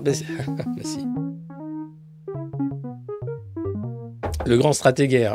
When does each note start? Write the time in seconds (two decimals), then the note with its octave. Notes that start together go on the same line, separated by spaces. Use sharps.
0.09 D#3 D#4
0.29 E3 E4
0.40 C#3
0.47 D#3 C#4
0.66 E3 B3
0.84 D#3 D#4
0.95 C#4
1.04 B3
1.15 D#3 C#4
1.22 E3
1.50 C#4
1.59 D#3 D#4
2.28 G4
2.34 C#3 E4
2.53 C#3
2.59 C#4
2.71 C#3
2.84 B3
2.90 B2
3.09 G#4
3.22 B2
3.27 C#3 A#4
3.38 G#2
3.46 G2
3.56 E4
3.65 G2 G4
3.75 G#3
3.83 B2 A#3
4.03 A#2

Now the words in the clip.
Bah, bah si. Le grand stratégaire.